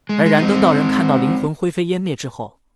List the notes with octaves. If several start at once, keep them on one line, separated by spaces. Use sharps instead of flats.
G#3
G#3
D#4
G#3 C4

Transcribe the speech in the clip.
而燃灯道人看到灵魂灰飞烟灭之后，